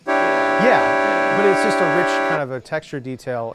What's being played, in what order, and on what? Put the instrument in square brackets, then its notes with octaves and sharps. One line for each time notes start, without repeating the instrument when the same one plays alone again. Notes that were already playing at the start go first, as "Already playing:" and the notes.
[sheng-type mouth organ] D4 E4 G4 C#5